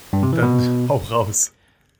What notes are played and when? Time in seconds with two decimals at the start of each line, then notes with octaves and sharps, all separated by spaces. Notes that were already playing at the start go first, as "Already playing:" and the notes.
0.13 G2
0.23 C3
0.33 E3
0.43 B2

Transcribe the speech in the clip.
Dann hau raus.